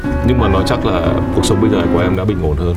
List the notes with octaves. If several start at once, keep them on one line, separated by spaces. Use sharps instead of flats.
B2 C#4
C4
E2 B3
C#4
E2 D#4
C#4
B2 C4
C4
F3 B3
C4
G#2
C4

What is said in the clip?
Nhưng mà nói chắc là cuộc sống bây giờ của em đã bình ổn hơn.